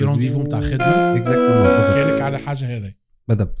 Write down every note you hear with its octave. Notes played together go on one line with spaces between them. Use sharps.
D3
F3 F4
B3 E4
C#4
A1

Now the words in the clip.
rendez-vous نتاع خدمة؟ exactement بالضبط. حكى لك على حاجة هذه بالضبط.